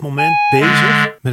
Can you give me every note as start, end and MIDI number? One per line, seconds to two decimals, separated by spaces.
0.18 0.58 80
0.60 1.04 50
0.60 1.04 56